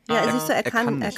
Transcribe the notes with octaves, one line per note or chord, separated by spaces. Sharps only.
D#3